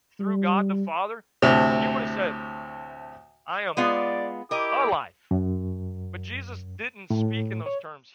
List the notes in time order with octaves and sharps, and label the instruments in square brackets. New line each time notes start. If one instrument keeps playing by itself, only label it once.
[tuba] G3
[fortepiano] D2 A2 C3
[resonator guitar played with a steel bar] G#3 B3 F4 [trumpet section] D5
[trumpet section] E4 G4 D6 [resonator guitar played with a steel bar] A#4 D#5
[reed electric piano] F#2
A2
C#5